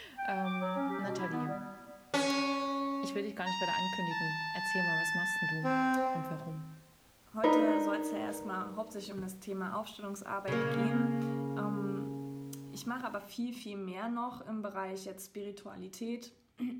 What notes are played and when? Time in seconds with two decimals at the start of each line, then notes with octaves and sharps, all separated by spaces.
0.17 G5
0.45 D6
0.61 F#3
0.76 C#4
0.89 G4
1.04 B2
1.18 E4
1.32 B3
1.48 G3
2.14 C#4
3.46 A#5
4.10 A5
5.64 C4
7.43 D4 D#4 A#4 B4
10.48 C#3 A#3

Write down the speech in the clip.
ähm, Nathalie, ich will dich gar nicht weiter ankündigen. Erzähl mal, was machst du und warum? Heute soll es ja erstmal hauptsächlich um das Thema Aufstellungsarbeit gehen. Ähm, ich mache aber viel, viel mehr noch im Bereich jetzt Spiritualität.